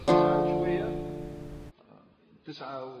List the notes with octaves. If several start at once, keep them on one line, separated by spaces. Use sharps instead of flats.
D3 F3 A3